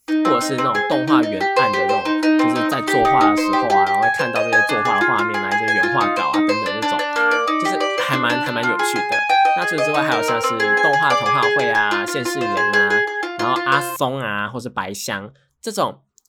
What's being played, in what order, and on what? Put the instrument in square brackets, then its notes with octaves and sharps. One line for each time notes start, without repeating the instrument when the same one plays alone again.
[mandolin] D#4
C4
D#4
C4
G#4
D#4
D#4
D#4
G4
C5
G4
C5
D#4
D#4
C4
D#4
D#4
G4
D#4
D#4
C5
G4
G4
G4
G#5
C5
D#5
G#5
D4
G#4
F4
F4
G#4
G#4
G#5
F4
D#4
C5
D#4
C5
D4
D4
D4
A#3
D5
D#4
G4
D5
C5
D4
D4
D4
F4
G#4
G#5
G#5
G5
D#5
G#4
D#5
D#4
A#4
C4
C4
G#4
G#5
G#4
D5
G#4
G#4
G#4
G#4
F4
F4
F4
C5
G#4
G#4
G#4
G#4
F4
F4
F4
C5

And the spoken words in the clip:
或者是那种动画原案的这种，就是在作画的时候啊，然后会看到这些作画的画面啊，一些原画稿啊等等这种，就是还蛮还蛮有趣的。那除此之外，还有像是动画同好会啊、现世言呐，然后阿松啊，或是白香这种，